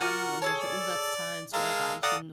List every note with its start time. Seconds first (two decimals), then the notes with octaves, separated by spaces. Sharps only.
0.01 F4 F#4 A#4 F#5 D6
0.42 G#4 A4 C#5 A5
0.60 D5
1.54 G#3 A4 A#4 F5
2.03 A4 D5 F5 F#5 A#5 D#6